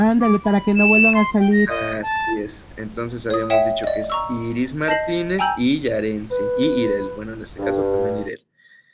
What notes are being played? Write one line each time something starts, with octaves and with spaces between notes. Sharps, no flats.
D6
B5
E7
C6
G5
A#6
D#5
A5
C#5 D#6
C#5 E5 F#5 G5 B6 E7
D5 D#5
A#5 C#6 E6
D#5 A5 G6 A#6 C7 F#7
G5 G#5 A#5 E6 G6 F#7
B4
G2